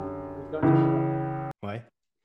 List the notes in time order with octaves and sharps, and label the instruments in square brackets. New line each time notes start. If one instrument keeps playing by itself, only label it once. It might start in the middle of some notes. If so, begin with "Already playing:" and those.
Already playing: [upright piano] F#2 D3 G3
C#2 C#3 E3